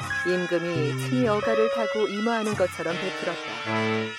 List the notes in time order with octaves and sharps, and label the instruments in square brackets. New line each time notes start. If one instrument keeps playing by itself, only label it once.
[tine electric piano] G#6
C3
C#5
[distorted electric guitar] D3 [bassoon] D#3
[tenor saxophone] A2 [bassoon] A3 [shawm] E4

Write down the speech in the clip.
임금이 친히 어가를 타고 임화하는 것처럼 베풀었다.